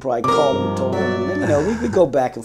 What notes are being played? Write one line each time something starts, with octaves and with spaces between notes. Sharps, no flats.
G#2 C3 F#3 A#4 D6
G2 C3 F3
F#3 D5 E5